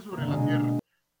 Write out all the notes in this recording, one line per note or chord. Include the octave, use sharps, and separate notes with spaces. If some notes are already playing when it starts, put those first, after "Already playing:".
A#3
C3
D3
B2
G#3